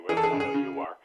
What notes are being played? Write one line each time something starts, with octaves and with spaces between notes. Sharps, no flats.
E3 G#4
A4
G#4
C#3
G#4
C#3